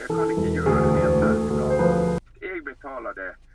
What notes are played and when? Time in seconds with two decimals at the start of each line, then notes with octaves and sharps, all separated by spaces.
0.09 E3 A4
0.37 E1
0.66 D2 G#4
0.94 D2
1.22 A3
1.50 D2
1.70 C5
1.79 F3 B4